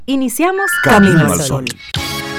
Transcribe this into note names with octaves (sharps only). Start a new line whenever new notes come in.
A6
G#6
F6
F#7
F#6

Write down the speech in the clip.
Iniciamos Camino, al Sol.